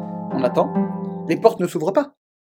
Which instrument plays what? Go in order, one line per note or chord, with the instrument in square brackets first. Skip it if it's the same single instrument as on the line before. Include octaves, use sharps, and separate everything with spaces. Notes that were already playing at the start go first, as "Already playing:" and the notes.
Already playing: [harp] G#2 F3
G2 F3
G3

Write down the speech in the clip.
On attend. Les portes ne s'ouvrent pas.